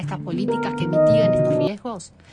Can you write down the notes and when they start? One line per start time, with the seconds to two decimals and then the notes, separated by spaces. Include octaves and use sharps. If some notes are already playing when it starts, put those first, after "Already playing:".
0.03 D3
0.20 A3
0.33 B3
0.48 A#4
0.65 A#4
0.80 D#3
0.93 D#5
1.10 B2
1.22 F3
1.39 D3
1.51 D4